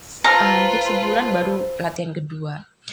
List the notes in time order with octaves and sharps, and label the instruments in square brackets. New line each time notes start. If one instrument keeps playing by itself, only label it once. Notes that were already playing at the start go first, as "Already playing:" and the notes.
[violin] F4 B4 [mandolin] A4 F6 [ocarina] C5 [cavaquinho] A#5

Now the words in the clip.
hampir sebulan baru latihan kedua